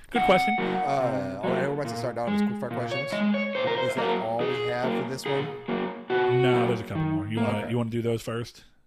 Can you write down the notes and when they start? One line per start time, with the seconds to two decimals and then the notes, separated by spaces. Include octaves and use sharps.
0.16 C3 F#5
0.58 F#3 A#3
1.00 C3
1.44 F#3 A#3
1.85 A#2
2.27 G#3
2.71 A#2
2.92 C#5
3.12 G#3 D#5
3.34 C#5
3.55 A#2 C5
3.67 A#4
3.78 C5
3.97 F#3 A#3 A#4
4.40 A#2 G#4
4.83 F#3 A#3
5.26 A#2 G#4
5.68 F#3 A#3
6.10 A#2 F#4
6.53 F#3 A#3
6.95 D#3
7.37 A#3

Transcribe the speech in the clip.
Good question. Uh, all right, we're about to start Donovan's quick fire questions. Is Uh, that all we have for this one? No, there's a couple more. You want to Okay. you want to do those first